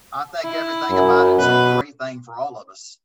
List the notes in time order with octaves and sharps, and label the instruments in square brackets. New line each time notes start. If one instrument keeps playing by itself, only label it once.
[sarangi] E4
[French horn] F#2
[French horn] B2 [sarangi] B4